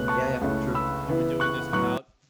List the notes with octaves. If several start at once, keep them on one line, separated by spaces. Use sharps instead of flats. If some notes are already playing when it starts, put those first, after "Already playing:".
Already playing: C#2 B2 A3 C#4 F#6
A5 C#6
C#2 C#3 A3 C#4 E4
B5 E6
C#3 E3 B3 E4
C#6 F#6
A2 F#3 B3 C#6 F#6